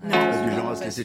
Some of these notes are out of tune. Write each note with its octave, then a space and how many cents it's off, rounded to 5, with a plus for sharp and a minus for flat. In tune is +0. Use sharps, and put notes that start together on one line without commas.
A3 -40 C#4 +0 F#4 -45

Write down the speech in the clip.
Non, pas du genre à se laisser